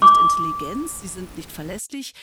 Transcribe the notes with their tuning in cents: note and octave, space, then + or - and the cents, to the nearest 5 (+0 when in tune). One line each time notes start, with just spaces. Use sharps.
D6 -15